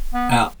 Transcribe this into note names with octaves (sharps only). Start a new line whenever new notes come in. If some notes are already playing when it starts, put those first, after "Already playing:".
B3
A#3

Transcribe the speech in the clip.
ja.